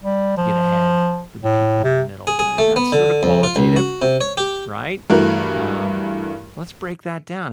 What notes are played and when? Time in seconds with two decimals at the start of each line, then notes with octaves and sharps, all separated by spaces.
0.03 G3
0.37 F3
1.43 A2
1.84 C3
2.27 G#4
2.39 G#4
2.58 A3
2.76 B3
2.92 D3
3.23 F2
3.43 F4
3.56 C#2
3.76 F#4
4.02 C3
4.21 C#5
4.37 G4
5.10 G2 E3 A3 F#4 A#4